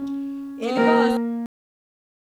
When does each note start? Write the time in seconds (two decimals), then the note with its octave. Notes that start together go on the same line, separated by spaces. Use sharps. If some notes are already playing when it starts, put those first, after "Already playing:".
Already playing: C#4
0.77 A#3 A#4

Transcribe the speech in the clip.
Ele ah. gosta